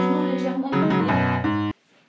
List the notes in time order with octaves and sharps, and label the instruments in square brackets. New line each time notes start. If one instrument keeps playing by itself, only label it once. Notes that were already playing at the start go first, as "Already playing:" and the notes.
Already playing: [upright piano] F#3 B3
C#3 F#3
D#3 G#3
C#3 F#3
G#2
F#2 B2
G#2